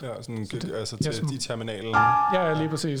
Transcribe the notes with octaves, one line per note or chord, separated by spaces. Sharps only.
G#5 A5 D6 F6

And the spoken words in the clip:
Ja, sådan, så det, altså til ja, sådan, i terminalen. Ja, ja, lige ja. præcis.